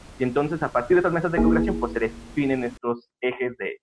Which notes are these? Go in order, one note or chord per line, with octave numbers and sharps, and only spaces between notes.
G1 A#3 D#4 E4 G#4